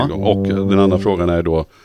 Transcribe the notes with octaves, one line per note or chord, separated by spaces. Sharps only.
G2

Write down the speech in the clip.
tillgång? Och den andra frågan är då,